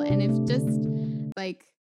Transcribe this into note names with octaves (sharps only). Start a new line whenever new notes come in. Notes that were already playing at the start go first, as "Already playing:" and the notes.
Already playing: D4
C3
A3
D3
A3
D3
A3